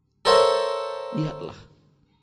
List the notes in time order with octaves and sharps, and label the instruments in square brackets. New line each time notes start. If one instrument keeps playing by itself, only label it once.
[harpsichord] A4 A#4 C5 C#5 E5 F#5